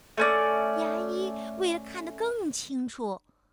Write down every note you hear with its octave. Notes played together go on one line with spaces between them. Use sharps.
A3 C#4 D5